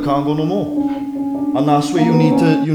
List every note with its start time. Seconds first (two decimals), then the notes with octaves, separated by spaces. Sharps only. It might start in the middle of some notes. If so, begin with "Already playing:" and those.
Already playing: D4
0.68 D4
0.76 C#4
0.95 C#4
1.15 C#4
1.35 D4
1.98 A#3
2.09 B3
2.21 C4
2.32 C#4